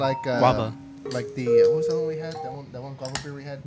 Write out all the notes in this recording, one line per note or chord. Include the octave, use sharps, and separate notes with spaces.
A#5
C#4
G#4
A#4
G5